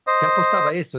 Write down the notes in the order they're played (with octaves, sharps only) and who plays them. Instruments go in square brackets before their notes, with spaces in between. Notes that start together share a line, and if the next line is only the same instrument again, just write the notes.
[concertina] C5 D#5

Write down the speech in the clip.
se apostaba a eso.